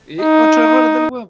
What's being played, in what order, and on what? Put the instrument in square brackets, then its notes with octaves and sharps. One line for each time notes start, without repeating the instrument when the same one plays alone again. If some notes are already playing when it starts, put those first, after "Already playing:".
[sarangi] D#4